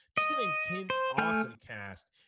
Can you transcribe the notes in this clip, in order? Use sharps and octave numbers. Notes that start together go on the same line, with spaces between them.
D#5
C5
A3 G#5 F6 G6